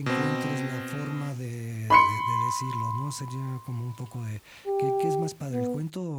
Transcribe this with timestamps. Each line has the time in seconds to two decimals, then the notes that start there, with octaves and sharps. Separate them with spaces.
0.06 B2 C4
1.90 B5 C6 C#7
4.67 G4
5.52 B3